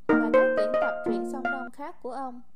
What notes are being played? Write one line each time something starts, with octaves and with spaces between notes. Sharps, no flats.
A#3 D#4 A#4
C5
D#5
D#5
F5
A#3 F4
F5